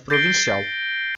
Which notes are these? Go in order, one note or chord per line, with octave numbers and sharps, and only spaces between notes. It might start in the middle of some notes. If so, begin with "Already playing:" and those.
G6 A6 A#6 C7 D7 G7